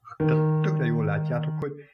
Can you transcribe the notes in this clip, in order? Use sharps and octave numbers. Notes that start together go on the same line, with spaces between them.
D#3